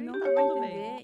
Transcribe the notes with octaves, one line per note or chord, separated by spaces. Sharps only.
G4
C#5
A5